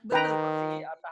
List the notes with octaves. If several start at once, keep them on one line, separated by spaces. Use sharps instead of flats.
D#3 B4 G5 A#5